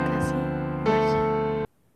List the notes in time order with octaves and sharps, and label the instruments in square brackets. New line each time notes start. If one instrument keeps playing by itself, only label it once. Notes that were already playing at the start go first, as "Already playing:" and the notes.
Already playing: [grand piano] D2 D3 F3 B3 C4 C5
A3 A4